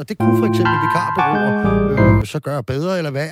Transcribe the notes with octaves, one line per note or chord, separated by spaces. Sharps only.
A2 F4 G5
A5 B5 C6 F6 G6
F#5 G#5 A5 C#6 D6
G#3 G6
A1 G3 G#4 D6
A#1 G#2 D#4 E4 C5 C7